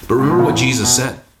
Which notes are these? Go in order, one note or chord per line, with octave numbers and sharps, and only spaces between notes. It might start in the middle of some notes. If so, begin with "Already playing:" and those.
G#2
B2
C#3
E2 E3
B2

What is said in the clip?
But remember what Jesus said.